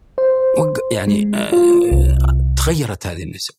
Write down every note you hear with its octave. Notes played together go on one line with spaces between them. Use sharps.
C5
G#3
F4
C2